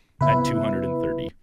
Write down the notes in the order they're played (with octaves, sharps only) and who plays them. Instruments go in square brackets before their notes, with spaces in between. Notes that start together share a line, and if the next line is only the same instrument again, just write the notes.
[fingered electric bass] C#3 B3 [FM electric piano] E4 B4